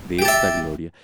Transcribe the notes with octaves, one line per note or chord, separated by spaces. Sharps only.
G4 E5 G5 A5